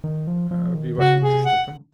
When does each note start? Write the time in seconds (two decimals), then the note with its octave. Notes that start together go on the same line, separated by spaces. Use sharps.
0.04 D#3
0.27 F3
0.51 F3
0.75 D#3
0.98 C#3 F#4
1.22 C3 G#4
1.45 F#5